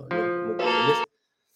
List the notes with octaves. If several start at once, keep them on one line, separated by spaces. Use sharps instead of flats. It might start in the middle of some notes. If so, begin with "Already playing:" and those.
F3
A#3 F#4 A4 B4 F5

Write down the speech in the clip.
los, muebles